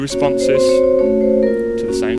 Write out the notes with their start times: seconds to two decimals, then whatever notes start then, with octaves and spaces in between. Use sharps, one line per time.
0.10 A#3 C#4 F#4 C#5
0.25 C#5
0.41 C5
0.55 C4 C5
0.59 F#4
0.69 C#5
0.84 C#5
0.99 A3 C#4 F#4 C#5
1.21 C5
1.43 A#3 F4 A#4
1.88 A#3 C#4 F#4